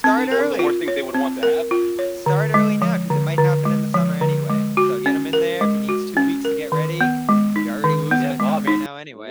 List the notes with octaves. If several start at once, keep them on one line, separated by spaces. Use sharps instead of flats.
C4
A#4
F4
C#5
C4
A#4
F4
C#5
D3
G#3
F3
D3
D3
G#3
F3
D3
G#3
F#4
C#4
A#4
G#3
F#4
C#4
A#4
D#3
B3
G#3
D#4
D#3
B3
G#3
D#4